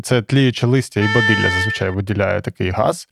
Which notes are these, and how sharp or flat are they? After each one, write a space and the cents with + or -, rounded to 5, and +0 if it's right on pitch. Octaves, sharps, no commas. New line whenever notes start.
A4 +20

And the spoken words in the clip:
Це тліюче листя і бодилля зазвичай виділяє такий газ.